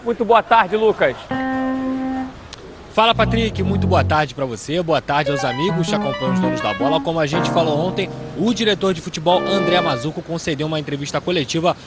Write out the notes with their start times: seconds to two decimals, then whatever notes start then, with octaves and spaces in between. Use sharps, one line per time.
1.31 C4
3.13 B1
3.50 F#1
5.26 C#5
5.39 G5
5.51 B5
5.68 E3
5.88 G#3
6.01 D5
6.13 B5
6.26 F#3
6.43 D#4
6.60 C#5
6.80 C#4
7.33 C2 D#3 A#3 D4 D#4 C5
9.31 C#2 D5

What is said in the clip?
Muito boa tarde, Lucas. Fala Patrick, muito boa tarde para você, boa tarde aos amigos que acompanham os donos da bola. Como a gente falou ontem, o diretor de futebol André Mazuco concedeu uma entrevista coletiva